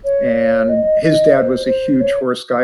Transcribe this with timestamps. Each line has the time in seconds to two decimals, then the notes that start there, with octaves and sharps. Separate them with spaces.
0.04 C#5
0.69 D#5
1.02 D#5
1.35 C5
1.67 C5
2.00 C#5